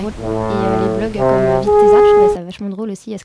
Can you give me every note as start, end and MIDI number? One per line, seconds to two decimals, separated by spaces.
0.19 1.05 45
1.17 1.57 48
1.66 2.32 68